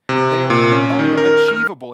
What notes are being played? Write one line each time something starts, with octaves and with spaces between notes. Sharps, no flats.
C3
A#2
C#4
D#3
A#4
F6